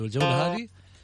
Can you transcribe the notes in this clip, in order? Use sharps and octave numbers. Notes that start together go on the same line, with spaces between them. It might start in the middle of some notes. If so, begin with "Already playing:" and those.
F3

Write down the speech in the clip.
والجولة هذه